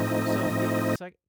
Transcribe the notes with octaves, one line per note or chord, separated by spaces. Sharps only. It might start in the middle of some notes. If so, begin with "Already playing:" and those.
Already playing: A2 F3 A3 C4 D#4 D#5
A2 F3 A3 C4 D#4